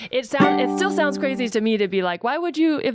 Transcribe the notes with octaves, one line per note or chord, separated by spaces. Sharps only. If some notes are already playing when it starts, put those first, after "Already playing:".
G3 D4 G4 F#5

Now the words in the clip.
It sound, it still sounds crazy to me to be like, why would you, if